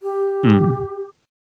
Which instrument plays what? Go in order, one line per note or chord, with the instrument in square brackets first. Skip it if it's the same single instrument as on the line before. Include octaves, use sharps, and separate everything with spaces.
[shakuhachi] G4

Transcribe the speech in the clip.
Mm.